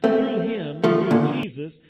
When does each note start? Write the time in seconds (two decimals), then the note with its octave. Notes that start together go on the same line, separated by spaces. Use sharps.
0.04 A3 C4
0.84 F3 A3
1.11 A#2 D3